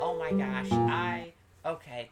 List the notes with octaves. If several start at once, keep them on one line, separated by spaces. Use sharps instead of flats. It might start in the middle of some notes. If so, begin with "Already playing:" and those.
Already playing: A4 B4
G3
A#2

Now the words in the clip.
Oh my gosh, I okay.